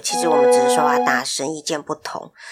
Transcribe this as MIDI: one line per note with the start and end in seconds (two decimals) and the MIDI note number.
0.11 1.17 59
0.11 1.17 80
0.26 0.99 71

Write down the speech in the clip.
其实我们只是说话大声，意见不同。”